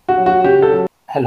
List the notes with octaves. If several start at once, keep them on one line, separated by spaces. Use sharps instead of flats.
F#4
F#3
F#4
C#3 G4
A4
F#3